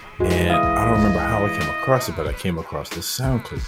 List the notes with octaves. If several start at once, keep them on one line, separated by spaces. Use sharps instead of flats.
E3 G#3 F#4
E4 D#5 F5 D#6